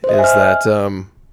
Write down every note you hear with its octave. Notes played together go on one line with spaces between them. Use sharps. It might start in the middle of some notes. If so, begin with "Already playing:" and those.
C5
D#5
E5
G#5
F6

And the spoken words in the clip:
is that um,